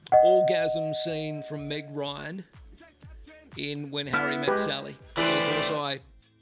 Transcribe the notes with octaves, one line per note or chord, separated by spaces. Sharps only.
D#5 F#5
B3 E4 F6
G#3 G4 B4
D3 E3 A3 G4 B4 C5 D5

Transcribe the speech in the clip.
orgasm scene from Meg Ryan in When Harry Met Sally. So of course I